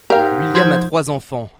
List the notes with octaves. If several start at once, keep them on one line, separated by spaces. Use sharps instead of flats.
G#2 G4 A#4 F5
F3 C5 G#6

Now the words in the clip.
William a trois enfants.